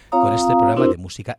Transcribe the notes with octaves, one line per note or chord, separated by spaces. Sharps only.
C4 F4 C#5 F5 A#5 D#6
C4 D4 E4 F#4 A#4 C5